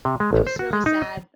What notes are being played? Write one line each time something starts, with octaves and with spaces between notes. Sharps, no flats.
C3
G#3
A1
C5
F#4
G#3
D#4
D#5